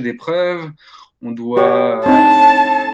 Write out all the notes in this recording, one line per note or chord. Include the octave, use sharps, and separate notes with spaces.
F#4 G4 C#5
C4 D4 D#4 A5